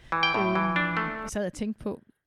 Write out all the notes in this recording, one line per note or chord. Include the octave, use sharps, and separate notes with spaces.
E3
G5
A2
E3
D4
A3